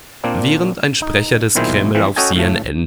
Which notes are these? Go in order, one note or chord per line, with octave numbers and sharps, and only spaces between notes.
A#2 A#3 C4 D4
D#4
B1 A#2 D#3 E4 G#4 C5
E3 F3 C4
C#4 F#4 A4 D#5 G5 G#5
A2 C#3 A3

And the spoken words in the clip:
während ein Sprecher des Kreml auf CNN